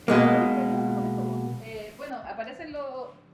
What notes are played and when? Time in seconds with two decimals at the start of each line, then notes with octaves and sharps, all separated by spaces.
0.08 B2 G#3 A#3